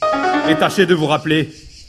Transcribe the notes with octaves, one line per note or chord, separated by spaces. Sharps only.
D#5
C#4
F#4
D4
D#4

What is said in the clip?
et tâchez de vous rappeler.